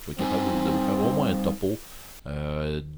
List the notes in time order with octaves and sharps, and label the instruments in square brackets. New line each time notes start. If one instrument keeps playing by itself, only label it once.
[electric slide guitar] G3 D#4 G#5 [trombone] C4